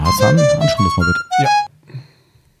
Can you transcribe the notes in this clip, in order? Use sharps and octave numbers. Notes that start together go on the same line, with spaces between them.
C6
C5
D5
E5
C#6
F6
F#5
G#5